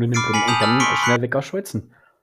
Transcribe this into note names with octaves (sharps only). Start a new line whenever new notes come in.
B5 D6 F6 A6 C7 D7
G#5 B5 B6 C#7 F#7
A5 B5 D#6 G6 D#7 F7
E6 F6 A6 F#7
C6 C#6 B6 C#7 D7 G7
B5 F#6 B6 C#7